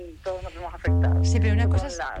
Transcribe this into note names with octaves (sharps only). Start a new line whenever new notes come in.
F2